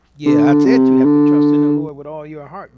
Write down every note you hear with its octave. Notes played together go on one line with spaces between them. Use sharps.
D3
C3
D3